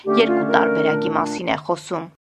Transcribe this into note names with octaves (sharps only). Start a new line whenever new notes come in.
D3 A3 C#4 G4
F4
A#4
A#2 A3 D4